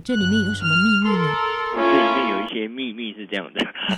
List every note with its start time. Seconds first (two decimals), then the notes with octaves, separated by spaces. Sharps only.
0.12 G1 F#6
0.61 F6
1.06 A4 A#4 C6
1.75 A#3 C#4 E4 F4 A4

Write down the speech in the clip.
这里面有什么秘密呢？哦，这里面有一些秘密是这样的，